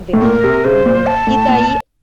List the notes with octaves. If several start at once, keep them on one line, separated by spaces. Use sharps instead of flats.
A2
A#2 A#4
C3
C#3 C5
A#2
A5
A2
A#2